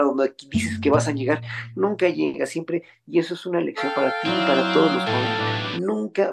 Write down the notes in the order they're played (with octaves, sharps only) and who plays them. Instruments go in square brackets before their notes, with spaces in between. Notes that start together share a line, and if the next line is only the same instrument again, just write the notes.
[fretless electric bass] F#2 A3 A#3
A#2
[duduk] A4 [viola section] F5 G5
[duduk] F#3 [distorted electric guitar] C4 [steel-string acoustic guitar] D#4 E4 D5
[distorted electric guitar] B1 E3 [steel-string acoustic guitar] A2 [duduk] A4
[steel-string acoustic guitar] A2 [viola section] D4 G4 B4